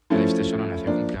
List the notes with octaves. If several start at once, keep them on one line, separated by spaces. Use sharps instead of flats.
F3 A3 C#4 E4
F3 A#3 D4